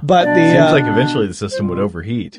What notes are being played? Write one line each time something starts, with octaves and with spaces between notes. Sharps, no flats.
B2 B3 D4 D5
B2 G3 C4 F4 C5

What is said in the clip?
But the, Seems uh, like eventually the system would overheat.